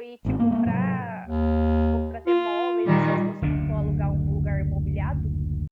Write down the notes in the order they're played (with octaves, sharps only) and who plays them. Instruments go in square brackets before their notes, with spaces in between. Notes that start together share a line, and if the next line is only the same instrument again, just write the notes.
[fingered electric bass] G#1 G#2 C4
A#3
G#3 A#3
G#2 C3 F#3
[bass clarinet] D#2
F4
[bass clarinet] A#2 [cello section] D#3 G3
[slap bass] F#1 D2 D3 D4